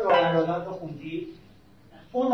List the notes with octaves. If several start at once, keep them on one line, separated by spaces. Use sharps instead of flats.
C5 F5 G5 B5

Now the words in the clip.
رومن رولان رو خوندی؟ اون